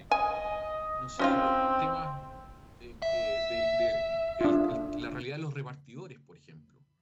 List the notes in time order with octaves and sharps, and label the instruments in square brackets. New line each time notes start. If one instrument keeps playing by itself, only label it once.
[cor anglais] D#5 [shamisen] G#5
[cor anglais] C4 [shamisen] C#4 D#4 F4
[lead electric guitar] E5
[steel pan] D4 F4